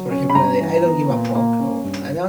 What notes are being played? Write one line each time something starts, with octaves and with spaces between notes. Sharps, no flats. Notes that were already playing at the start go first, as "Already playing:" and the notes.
Already playing: F#3
C#4
B5
G2 A#5
E3
B3
A#2
A#3
C#4
G2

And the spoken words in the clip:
Por ejemplo, la de I don't give a fuck. O, no,